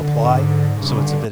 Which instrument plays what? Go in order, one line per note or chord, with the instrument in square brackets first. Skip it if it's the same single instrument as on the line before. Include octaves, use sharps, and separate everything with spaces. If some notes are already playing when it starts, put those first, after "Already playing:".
Already playing: [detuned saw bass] D3
[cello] G#2
[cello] G2 [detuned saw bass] C#3
[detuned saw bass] D3